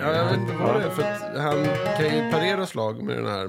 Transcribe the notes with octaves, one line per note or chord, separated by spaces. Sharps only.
A#2
D#3
G#3
F#3
G#3
F#3
D#3
F#3
G#3
G#3
A#3
G#3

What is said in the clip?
Ja, jag vet inte vad Ja. det är. För att han kan ju parera slag med den här.